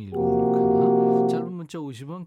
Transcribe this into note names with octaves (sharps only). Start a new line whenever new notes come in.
C3 F3 A#3 F#4 G4